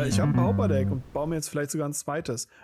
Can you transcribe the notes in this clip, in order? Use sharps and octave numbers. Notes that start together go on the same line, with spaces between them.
G2
D3
B2
G2